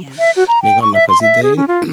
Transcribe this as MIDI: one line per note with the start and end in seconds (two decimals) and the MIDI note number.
0.19 0.31 76
0.36 0.43 66
0.48 0.59 82
0.63 0.79 79
0.82 0.92 85
0.94 1.05 76
1.09 1.21 84
1.22 1.40 76
1.43 1.53 68
1.56 1.65 61
1.68 1.78 65